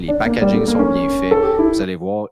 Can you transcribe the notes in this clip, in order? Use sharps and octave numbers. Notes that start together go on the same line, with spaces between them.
D4
A#3
G3
A3
A#3
C#4
A4
G4
E4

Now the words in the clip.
Les packagings sont bien faits. Vous allez voir.